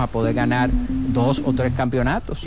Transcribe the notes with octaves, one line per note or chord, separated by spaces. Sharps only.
A1 A2 D4
D4
C4
B3
G1 F2 C3 C4
D4
C4
G1 F2 C3 B3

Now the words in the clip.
a poder ganar dos o tres campeonatos.